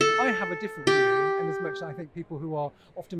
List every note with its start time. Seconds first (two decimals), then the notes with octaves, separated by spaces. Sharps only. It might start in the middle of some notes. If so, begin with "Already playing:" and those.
0.01 A4
0.87 G4